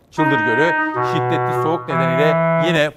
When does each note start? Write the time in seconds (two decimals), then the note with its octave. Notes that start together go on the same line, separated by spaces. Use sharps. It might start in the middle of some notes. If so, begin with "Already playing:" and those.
0.18 D#4
0.95 B2
1.89 E3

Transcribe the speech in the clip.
Çıldır Gölü şiddetli soğuk nedeniyle yine